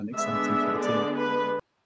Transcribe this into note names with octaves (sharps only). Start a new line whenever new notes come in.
D3 G#3 B3 D4 E5
D5
B4